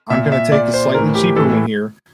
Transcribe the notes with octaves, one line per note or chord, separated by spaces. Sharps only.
A#2 E5
E5
A#2 D5
C5
A2 E3 A#4
G4
A2 E3 A4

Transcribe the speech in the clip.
I'm going to take the slightly cheaper one here